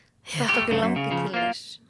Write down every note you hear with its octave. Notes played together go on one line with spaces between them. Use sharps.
A3 G4
G2 C#3
F#2
C#3
C#3 F3
A#3 F4